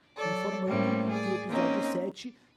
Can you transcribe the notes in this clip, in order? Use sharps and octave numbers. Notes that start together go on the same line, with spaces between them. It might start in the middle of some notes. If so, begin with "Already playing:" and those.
F#3 A4 C#5 D5
A2 G3 A3 A#3 C4 C#4
G#4 D5
A#3 C4 C#4 D#4